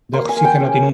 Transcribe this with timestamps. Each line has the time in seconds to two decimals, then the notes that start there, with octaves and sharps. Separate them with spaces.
0.13 A#3 C6
0.29 G#5
0.36 A#3
0.44 G5
0.60 C#4 G#4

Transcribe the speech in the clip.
de oxígeno tiene un